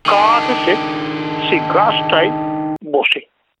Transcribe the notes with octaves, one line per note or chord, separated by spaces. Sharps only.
D#3 D4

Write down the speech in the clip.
কাক এসে সেই গাছটায় বসে।